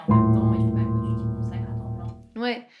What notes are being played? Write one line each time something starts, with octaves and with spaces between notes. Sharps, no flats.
D#1 A2 C6